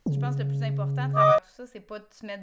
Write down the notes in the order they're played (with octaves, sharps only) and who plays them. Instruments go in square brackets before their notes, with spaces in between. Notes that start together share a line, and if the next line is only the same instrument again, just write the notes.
[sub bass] C#3
[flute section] D#5 D6 D#6